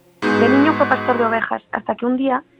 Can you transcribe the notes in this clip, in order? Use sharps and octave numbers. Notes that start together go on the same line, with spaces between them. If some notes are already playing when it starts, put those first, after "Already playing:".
G#2 B3 F#4 G#4 G6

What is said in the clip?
De niño fue pastor de ovejas, hasta que un día